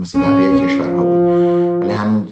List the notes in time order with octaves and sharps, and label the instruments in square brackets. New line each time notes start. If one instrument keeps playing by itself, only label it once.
[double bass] C#4
F3